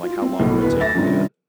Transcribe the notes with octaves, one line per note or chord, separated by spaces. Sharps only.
F4
C4
B1 A2
D2 B4
E5 A6 A#6
G2 C3 D#3 F3 C#4